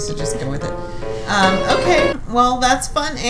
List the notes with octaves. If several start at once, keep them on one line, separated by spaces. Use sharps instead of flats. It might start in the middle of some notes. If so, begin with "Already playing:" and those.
Already playing: G#3
A2
F3
A2
A#2 C#5
C5
A#2
C#5